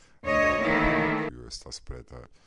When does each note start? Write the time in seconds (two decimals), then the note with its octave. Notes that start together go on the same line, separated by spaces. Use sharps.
0.24 D2 C#5 D#5
0.62 D#3 E3 A3 A#3 E4